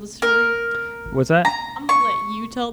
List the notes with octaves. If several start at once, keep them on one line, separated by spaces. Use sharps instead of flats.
A#4
A#5
C#6